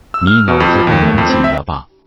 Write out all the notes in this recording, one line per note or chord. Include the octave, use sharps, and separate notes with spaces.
E6
F6
B2
F2
F3
D#2
A3
F2
C4
E5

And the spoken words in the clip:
你脑子被门挤了吧？